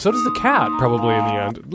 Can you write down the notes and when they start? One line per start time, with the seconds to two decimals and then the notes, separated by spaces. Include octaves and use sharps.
0.09 A#3 D#4 D#6
0.25 C6
0.43 C6
0.59 A#3 D#4 C6
0.73 A#5
0.86 G#5
0.98 F5
1.11 A#3 D#4